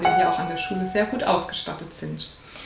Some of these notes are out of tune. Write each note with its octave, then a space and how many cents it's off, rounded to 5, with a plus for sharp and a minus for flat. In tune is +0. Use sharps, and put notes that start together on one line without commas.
F#5 +5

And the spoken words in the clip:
wir hier auch an der Schule sehr gut ausgestattet sind.